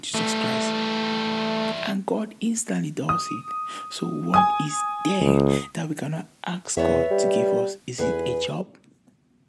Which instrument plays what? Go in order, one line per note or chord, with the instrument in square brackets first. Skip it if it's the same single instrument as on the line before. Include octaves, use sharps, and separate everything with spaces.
[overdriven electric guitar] E3 G3 [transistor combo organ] A3
[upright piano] D#6
G#5 D#6
[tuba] C#2
[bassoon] E2 [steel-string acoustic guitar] B3 C#5 E5
[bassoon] G3
[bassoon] E2 [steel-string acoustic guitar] G#4 B4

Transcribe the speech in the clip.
Jesus Christ. And God instantly does it. So, what is there that we cannot ask God to give us? Is it a job?